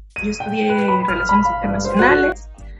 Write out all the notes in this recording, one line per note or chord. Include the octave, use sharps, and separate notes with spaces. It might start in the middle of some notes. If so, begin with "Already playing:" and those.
D#7
G5
B4
B5
F6
B5
F5
G2
C5
F#4